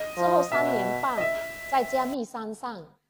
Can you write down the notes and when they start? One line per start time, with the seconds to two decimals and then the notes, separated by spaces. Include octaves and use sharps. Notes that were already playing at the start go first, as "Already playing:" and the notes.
Already playing: D#5
0.17 F3
0.51 B2 E5
1.18 D#5
1.21 E5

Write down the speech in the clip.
之后三年半，在加密山上，